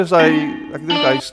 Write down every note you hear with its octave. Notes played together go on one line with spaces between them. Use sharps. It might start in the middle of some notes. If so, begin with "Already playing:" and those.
B3 C#4 D#4
D4 D5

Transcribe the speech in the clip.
is hy, ek dink hy's